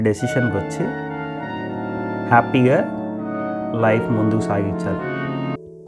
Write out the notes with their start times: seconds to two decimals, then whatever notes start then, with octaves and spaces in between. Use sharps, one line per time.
0.19 D#3 A3 C#4 D#5 F#5
0.49 F5 A5
0.79 F#5 A#5
1.09 F5 A5
1.38 A2 F#3 C4 D#4 F#5 A#5
1.69 F5 A5
2.58 A2 F#3 A3 D#4
3.18 D#5 F#5
3.78 F3 A3 D#4 F#4 A#4
4.09 F#4
4.38 F#4
4.69 F4
4.97 C#3 F3 A3 C4 D#4 F#4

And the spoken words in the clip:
డెసిషన్కి వచ్చి హ్యాపీగా లైఫ్ ముందుకు సాగించాలి.